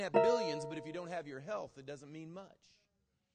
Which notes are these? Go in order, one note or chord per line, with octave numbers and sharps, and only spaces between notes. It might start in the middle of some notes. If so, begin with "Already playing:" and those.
A#4 E5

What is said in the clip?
have billions, but if you don't have your health, it doesn't mean much?